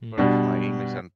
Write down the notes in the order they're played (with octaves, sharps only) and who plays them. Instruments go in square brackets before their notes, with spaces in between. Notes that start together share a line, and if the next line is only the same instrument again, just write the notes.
[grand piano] B2 G3 D4